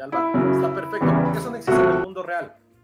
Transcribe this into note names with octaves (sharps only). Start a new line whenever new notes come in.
E4
F#2 C#3 F#3
E2 C#3 E3 G3
D2 C3 F3 F#4